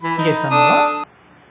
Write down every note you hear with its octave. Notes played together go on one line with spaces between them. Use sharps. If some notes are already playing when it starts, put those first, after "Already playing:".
E3 B5
D#4
D4 A4 D#6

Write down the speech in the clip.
イエス様は、